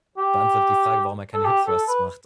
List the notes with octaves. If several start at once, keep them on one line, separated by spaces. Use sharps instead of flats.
G4
A4
G4
A4
B4